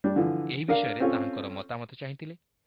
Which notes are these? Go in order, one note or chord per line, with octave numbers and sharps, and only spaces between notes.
G3 D4
D3 E3 F3
D4 A#4 F5
C4 C#4 F4 A4